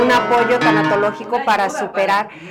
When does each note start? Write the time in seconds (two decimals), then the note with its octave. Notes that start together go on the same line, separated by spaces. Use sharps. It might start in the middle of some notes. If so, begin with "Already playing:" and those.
Already playing: C3 A3 E4
0.14 F#3
0.37 C3
0.61 D#3 D#4
0.84 C3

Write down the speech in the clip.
un apoyo tanatológico para superar, para-